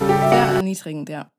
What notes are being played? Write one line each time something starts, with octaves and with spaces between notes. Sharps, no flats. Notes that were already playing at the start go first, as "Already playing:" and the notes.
Already playing: C#3 G3 A4
G4
E5
F#4 F#5